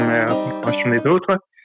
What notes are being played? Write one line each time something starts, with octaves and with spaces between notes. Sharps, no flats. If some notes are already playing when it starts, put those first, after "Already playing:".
Already playing: D#3 A#3 D4 D#4
G3 C4 D#4
G3 D4
D#4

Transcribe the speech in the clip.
ma compréhension des autres